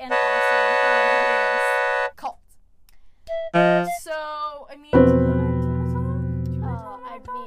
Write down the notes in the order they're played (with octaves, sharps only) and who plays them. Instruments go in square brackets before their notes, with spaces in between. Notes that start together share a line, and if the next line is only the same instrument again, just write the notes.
[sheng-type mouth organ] B4 C#5 D#5 F#5 A5
[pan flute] E5
[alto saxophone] F3 [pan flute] D#5
[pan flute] F5
[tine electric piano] E2 B2 F3 [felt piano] C4 B4